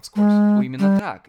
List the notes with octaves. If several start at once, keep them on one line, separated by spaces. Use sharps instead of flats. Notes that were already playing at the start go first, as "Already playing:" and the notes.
G#3
G3